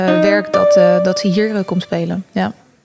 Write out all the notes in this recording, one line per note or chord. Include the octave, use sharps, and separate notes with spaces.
D#4
D5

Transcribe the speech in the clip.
werk dat, dat ze hier komt spelen. Ja.